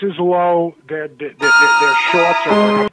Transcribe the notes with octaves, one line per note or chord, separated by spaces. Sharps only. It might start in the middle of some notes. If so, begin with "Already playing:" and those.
A#5 D#6 F6
E4
G#3 C6